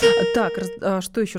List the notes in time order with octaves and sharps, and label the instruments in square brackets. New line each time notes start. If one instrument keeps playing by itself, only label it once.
[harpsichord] A#4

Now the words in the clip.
Так, а что еще?